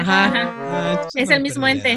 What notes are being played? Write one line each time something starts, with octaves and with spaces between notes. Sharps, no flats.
C#4
F3
A#3
C#3
D4
E3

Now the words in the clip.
Ajá. Ajá. Ah, Es no el mismo ente.